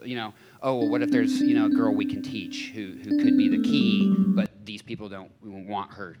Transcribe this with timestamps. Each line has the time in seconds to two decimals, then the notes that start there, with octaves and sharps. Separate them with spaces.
0.81 D4
1.12 C4
1.35 C4
1.41 D4
1.71 C4
3.11 D4
3.23 C4
3.38 B3
3.52 A3
3.69 A3
3.81 G3
4.01 G3
4.12 F#3